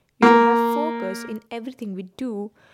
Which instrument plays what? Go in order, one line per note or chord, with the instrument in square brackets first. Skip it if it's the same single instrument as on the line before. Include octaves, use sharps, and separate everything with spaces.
[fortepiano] A#3